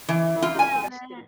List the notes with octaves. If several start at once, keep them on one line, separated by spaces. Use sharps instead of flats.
E3
F4
G#5